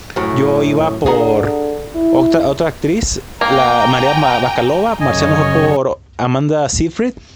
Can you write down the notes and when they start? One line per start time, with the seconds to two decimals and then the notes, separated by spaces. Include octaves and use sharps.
0.16 F#2 A2
1.06 D3 G#4 F#5 A#5
1.95 E4
3.41 A#3 G5 G#5 A#5
5.01 F#2 C#3 C#5 D#5 G#5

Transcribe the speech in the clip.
Yo iba por otra, otra actriz, la María Ma- Bacalova. Marciano fue por Amanda Seyfried.